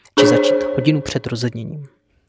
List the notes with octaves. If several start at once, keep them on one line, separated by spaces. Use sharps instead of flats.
D4 G#4 C5 C#5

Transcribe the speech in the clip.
či začít hodinu před rozedněním.